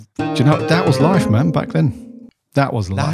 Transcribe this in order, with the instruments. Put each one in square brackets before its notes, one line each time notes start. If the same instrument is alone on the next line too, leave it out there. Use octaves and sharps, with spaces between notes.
[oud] D#3 [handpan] D4 E4
[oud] E3
D#3
D3
C3
[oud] D3 [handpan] A3 B3
[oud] G#3
[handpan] A#3 C4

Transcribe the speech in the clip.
Do you know that was life, man? Back then, that was life.